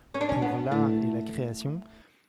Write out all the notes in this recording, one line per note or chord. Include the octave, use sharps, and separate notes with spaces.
C#4
D4
C#4
B3
A2 A3